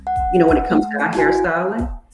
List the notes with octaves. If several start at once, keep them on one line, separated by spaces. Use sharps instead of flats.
F#5
E4 F#4 G#5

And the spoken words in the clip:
you know when it comes to our hairstyling